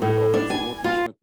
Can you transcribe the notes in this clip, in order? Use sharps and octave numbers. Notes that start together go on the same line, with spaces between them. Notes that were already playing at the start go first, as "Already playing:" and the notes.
A2
D4
G#5
F4